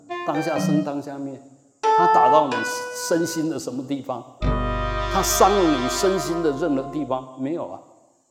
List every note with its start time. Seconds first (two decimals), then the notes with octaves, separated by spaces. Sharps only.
0.10 F4
0.35 B4 G5
0.56 D#3 F#3 D4 D#5
1.83 A4
2.52 B4
4.42 G1 B2 D3 G3 F4 D#5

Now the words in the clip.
当下生当下灭。他打到你身心的什么地方？他伤了你身心的任何地方没有啊？